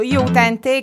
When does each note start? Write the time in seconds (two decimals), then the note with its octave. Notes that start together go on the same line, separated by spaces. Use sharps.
0.11 F#2
0.19 G#2
0.27 F2